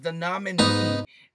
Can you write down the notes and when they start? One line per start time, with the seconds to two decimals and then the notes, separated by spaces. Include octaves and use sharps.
0.59 G#2 B3 D#4 D#5 A#5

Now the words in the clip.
the nominee